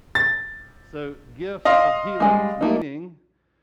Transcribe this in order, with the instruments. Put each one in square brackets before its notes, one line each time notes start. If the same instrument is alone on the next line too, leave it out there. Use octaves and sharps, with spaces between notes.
[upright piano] A6
D#5 F5 C6
[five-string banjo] G3 G#3 A#3
A3 A#3 D#4